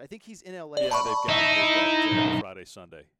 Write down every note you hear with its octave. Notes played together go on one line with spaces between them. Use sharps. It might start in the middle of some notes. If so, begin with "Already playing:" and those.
D5
A5 B5 C#6
D#4 E4 E5
B1 F#2